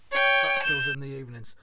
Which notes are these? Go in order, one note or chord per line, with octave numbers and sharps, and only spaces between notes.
C#5 G5
G6 E7